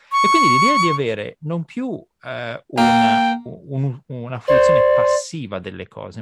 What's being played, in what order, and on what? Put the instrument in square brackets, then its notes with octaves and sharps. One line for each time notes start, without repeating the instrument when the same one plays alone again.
[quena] C#6
[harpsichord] A#3 [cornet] G5
[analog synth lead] C5 [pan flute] D5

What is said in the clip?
E quindi l'idea di avere non più eh, una, un, una fruizione passiva delle cose,